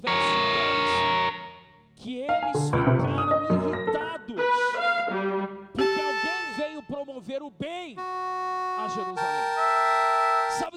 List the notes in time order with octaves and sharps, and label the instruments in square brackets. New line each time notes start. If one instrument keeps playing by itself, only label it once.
[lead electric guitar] A#4 C#5
[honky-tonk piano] F5
G#5
D3
C#2
C3
G1
D#6
D#5
F#2
A#6
A4
F#6
[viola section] B4
F5
G3
[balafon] G4 [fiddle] A4 A5
[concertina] F#4
A#4 G5 A5
[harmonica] E5